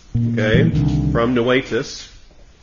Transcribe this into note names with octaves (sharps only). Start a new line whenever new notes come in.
A#2
A#2 E3 G3
C2 B2 D3 D#3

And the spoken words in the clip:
okay, from Noetus,